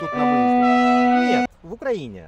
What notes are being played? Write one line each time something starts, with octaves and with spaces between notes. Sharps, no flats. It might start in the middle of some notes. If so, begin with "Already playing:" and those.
Already playing: D5
B3
E5
F#5